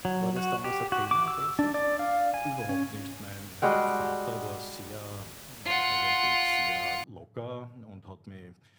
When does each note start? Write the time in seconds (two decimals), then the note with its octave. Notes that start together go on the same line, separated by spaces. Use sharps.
0.05 F#3
0.36 F#4
0.64 G4
0.92 F#4
1.11 D6
1.28 E6
1.59 D4
1.74 D5
1.99 F5
2.34 G#5
2.69 C#4
3.62 G3 G#3 F#4 G5
5.66 F4 F#5